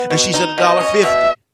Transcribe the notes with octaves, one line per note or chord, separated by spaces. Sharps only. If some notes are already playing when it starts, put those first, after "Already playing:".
Already playing: B3
B2
D#4
B2 D#5
C#4
B2 E5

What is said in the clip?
And she said, a dollar fifty.